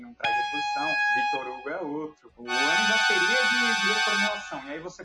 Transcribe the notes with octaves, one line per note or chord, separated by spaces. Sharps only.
G#5
F#5 G5 A5 C#6 D#6 F#6